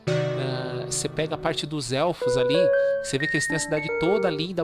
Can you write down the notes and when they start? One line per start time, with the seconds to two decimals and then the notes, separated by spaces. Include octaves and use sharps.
0.07 C3 D#3 F#4 D5
2.22 B4
2.54 C#5
2.73 G6
3.20 A#6
3.50 D4
3.77 C#7
3.89 A#4
4.06 G4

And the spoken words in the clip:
Ah, você pega a parte dos elfos ali, você vê que eles têm a cidade toda linda,